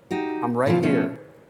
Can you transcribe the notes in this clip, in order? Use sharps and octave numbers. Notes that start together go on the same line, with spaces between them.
D#4 F#4 G4
A#2 E3 F3 C4 F4
B2 F3 A3 C#4 D4